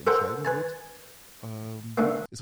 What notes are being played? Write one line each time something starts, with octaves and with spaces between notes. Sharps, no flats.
A4 A#4 C5 F#5 G5
B4 G#5 A5
D3 A3 A#3